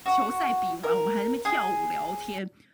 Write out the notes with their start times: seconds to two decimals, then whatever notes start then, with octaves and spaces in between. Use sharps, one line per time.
0.06 F#4
0.84 A#4
1.45 G#4